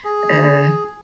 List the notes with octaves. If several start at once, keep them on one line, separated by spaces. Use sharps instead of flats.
G#4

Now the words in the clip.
É,